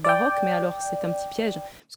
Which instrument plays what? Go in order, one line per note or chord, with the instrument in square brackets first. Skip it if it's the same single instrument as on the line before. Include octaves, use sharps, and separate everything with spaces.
[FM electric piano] D5 G5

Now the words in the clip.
baroque, mais alors c'est un petit piège, parce